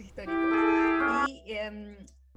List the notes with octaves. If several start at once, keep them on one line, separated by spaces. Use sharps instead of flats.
E4 G4
G#4 A4
C#4